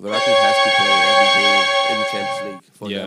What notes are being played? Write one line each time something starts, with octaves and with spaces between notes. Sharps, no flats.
C#5 G5 C#6 C7